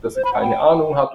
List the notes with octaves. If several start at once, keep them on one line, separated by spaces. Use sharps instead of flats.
C5
B5
F#5
G5